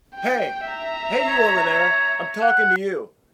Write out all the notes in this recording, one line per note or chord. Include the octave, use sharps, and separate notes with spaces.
G5
E5 A#5
C#5
F#5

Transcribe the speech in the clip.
Hey, hey, you over there. I'm talking to you.